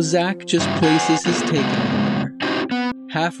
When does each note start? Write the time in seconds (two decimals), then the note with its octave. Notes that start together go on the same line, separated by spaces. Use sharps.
0.59 E2 G2 C#3 E4
0.83 B4 F#5 G#5
1.26 A#3 B3 F4 G#4 A4 B4
1.57 C#3 F#3 G#3 A3 B3
2.42 C#4 D#4 E4 F#4 G4 C5
2.71 B3